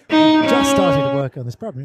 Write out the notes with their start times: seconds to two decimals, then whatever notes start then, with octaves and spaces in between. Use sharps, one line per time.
0.10 D#4
0.44 C#4